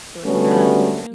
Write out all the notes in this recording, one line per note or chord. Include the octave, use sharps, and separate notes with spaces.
D3 F#3 G3 A3 B3 C#4